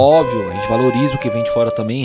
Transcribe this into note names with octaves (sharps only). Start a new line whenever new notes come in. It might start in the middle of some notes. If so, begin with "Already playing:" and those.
B4 C5
C5 G#5
D5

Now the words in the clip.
Óbvio, a gente valoriza o que vem de fora também,